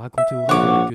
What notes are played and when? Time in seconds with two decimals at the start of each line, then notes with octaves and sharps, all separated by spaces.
0.18 E5
0.49 A#1 C#5 F#5 D6